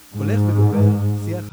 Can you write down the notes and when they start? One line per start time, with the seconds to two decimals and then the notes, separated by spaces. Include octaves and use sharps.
0.14 G#2